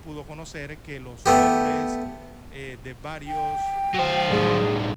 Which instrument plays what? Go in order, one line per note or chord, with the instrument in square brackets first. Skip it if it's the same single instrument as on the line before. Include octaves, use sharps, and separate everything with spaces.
[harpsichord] A3 B3 G4
[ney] G5
[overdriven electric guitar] F#3 C5
[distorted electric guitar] A2 G3 [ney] G#4